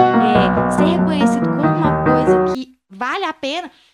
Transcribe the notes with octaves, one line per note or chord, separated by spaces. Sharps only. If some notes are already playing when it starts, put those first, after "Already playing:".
Already playing: B2 F#4
A#3
B1
B1
F#2
F#2
A#3
E3
D#3
D#2
D#3
F#3